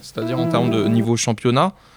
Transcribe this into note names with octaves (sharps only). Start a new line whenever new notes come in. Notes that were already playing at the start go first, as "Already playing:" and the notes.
E4
E3
G3
E4
G3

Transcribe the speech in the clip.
c'est-à-dire en termes de niveau championnat,